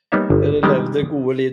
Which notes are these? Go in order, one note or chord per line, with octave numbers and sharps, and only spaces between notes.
G3 A#3 B3 D#4 C#5 E5
G1
D#3 G3 G#3 B3 G4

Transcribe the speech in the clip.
levd det gode liv.